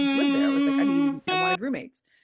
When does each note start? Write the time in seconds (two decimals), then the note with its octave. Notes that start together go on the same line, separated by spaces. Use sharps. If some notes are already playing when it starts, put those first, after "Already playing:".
Already playing: C#4
1.28 F#4